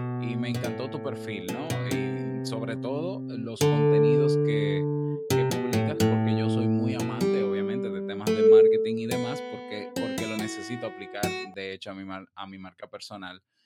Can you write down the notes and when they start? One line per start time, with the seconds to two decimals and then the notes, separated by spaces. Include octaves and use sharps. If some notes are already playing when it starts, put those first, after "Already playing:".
Already playing: B2
0.54 B2
0.64 A2
1.48 B2
1.70 B2
1.91 C3
3.61 D3
5.30 C3
5.51 B2
5.73 A2
6.00 A2
7.00 B2
7.21 G3
8.27 A3
9.11 B3
9.96 C4
10.18 E4
10.39 F#4
11.23 F#4